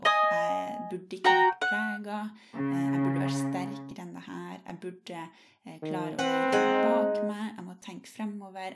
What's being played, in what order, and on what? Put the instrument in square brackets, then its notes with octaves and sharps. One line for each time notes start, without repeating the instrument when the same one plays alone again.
[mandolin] D#5 G#5 D#6
F#4 F#5 G5 A#5
F#5
[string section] C#3
[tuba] D#3
[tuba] C4 [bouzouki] B4 F#5
[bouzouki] G#3 D#4 F#5